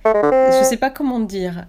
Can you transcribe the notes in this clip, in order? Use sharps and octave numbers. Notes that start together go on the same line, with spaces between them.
A3
G#3
D3
C4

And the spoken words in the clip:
je ne sais pas comment dire.